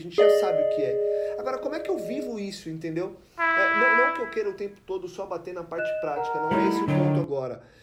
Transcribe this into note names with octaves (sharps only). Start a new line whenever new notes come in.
G#4 D5 D#5
E4
D#5 F#6 E7
A#4 F#5
G3 A3 D#4 E4
D3 D#3 F#3 D4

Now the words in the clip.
gente já sabe o que é. Agora, como é que eu vivo isso, entendeu? É, não, não que eu queira o tempo todo só bater na parte prática, não é esse o ponto agora.